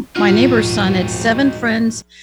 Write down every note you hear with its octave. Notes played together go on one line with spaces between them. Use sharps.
A#1 D#2 G#2 D#4 F4 F#4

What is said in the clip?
my neighbor's son had seven friends